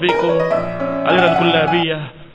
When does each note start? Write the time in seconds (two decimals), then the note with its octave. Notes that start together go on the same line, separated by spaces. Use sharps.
0.09 A#4
0.19 B4
0.29 C#5
0.40 D#5
0.51 A#1 E5
0.80 C#4
1.09 A#1 G#5
1.18 F#5
1.27 E5
1.36 A#1 F#5
1.67 G#5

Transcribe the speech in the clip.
fikum aliran kullabiyah